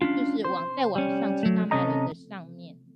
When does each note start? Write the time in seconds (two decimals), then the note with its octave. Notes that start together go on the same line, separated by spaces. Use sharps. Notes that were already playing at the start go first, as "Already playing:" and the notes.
0.02 C#4 D4 F4
0.45 C5
0.95 G3 C#4
1.43 F#3 A3
1.71 C3 C#4 A4 D#5 A#5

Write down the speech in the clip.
就是往再往上七大脉轮的上面